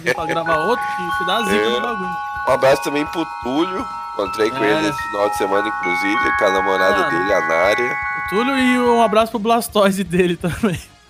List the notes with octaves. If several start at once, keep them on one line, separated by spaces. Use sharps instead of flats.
G#5
C#6 F#6
G#5
C#6 F#6
F#7
G#5 E7
C#6 F#6
G#5
C#6 F#6
A#5 D#7
E6
A#5
E6
A#5
E6 E7
A#5 D#7
E6
A#6
G#5
C#6 F#6
G#5 C#7
A#6
C#6 F#6
G#6
G#5
C#6 F#6 G#6
G#5 A#6
B6
C#6 F#6
C#7
B6
G#5
C#7
C#6 F#6
G#5
C#6 F#6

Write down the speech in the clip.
vir pra gravar outro, que se dá zica É. no bagulho, mano. Um abraço também pro Túlio. Encontrei com É. ele esse final de semana, inclusive, com a namorada Mano. dele, a Nária. Túlio e um abraço pro Blastoise dele também.